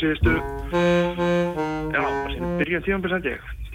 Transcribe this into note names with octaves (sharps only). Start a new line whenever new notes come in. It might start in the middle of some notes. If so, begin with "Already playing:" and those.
A#2
C#3
F3
F3
D#3
C#3
F3